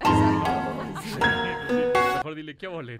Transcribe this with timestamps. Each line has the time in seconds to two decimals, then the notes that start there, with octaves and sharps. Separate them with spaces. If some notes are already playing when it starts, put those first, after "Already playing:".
0.05 F2 G#2 D#3 A5 A#5 C6
0.45 C#4 F#5
1.21 F#3 A#3 A#5 G#6
1.69 B3
1.95 C#4 F#4 C7